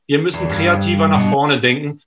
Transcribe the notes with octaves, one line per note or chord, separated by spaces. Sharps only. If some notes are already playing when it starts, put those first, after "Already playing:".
E2
G2
B2